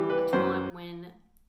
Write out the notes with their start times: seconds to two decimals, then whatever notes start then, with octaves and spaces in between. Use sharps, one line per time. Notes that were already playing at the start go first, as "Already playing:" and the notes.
Already playing: E3 G3 G4
0.10 B4
0.33 F#2 C5